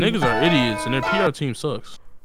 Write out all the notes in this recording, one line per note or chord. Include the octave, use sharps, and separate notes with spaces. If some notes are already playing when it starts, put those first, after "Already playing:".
E4 F#5 A5
D#4 B4 D#6
F4 F#4 A4 E5